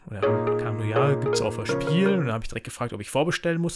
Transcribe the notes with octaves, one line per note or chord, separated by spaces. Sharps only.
A#2 A#3 D#4 G#4 C#5
G#4
A#2 A#3 D#4 G#4 C#5
G#4
A#4
C#3 F3 C#4 A#4
A#4
A#4